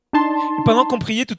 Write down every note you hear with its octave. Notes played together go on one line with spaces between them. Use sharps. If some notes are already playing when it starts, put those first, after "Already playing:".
D4 D#4 A5 C6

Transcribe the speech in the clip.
Et pendant qu'on priait tout